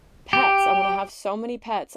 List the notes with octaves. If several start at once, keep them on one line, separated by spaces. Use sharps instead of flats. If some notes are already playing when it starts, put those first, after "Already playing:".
G4